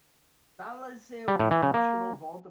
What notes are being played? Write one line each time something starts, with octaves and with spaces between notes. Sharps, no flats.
G3
A2
E3
C#3
A#3